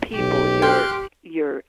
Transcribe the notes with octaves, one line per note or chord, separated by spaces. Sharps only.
B1 G4
G5 C6 F6 F#6